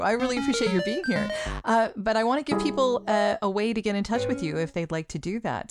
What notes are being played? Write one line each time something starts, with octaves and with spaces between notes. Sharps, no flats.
B3
C#4
A#4
F#3
D5
G6
G#3
D#5
G1
G3 E4 G#4
E5
G#2 C4 B4 C#5
C#4